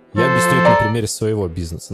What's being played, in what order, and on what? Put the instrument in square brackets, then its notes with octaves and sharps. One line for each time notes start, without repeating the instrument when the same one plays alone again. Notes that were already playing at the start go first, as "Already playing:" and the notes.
[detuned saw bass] F3 [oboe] A4 [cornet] C5
[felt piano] D5 A#5